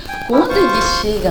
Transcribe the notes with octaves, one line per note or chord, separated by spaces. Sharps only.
G5 G#5
G3 C#4 E4 G4
F4 C5 C#6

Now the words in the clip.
Quando ele chega